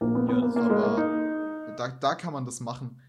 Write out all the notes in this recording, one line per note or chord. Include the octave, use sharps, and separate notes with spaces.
A#1 A#2 A#3
B3
B3
A#3
A#3
G#3
A#3
D#4